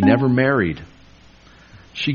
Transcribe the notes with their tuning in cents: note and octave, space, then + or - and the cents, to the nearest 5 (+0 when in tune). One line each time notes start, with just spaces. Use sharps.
C4 +35